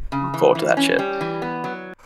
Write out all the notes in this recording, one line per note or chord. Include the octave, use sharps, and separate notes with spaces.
C#3
E3
E3
C#4
G3
E3
B3
F#3